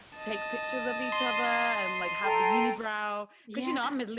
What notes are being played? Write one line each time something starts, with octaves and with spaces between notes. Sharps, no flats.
D#5 A5
C6 D#7
A4 G5 A#5